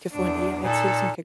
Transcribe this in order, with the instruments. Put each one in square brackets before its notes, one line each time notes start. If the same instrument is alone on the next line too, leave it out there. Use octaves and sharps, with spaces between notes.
[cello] E2 D4
[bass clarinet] A#2 [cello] D#4 A4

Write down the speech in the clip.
kan få en AI til, som kan